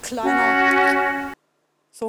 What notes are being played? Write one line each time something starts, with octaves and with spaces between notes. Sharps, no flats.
C#4 F#4